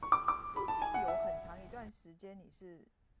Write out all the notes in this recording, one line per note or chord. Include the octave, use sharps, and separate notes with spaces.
C#6
D6
D6
B5
A5
G#5
F#5
E5